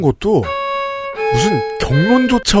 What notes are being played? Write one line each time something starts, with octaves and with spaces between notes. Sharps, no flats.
C#5
A4 G#5
C5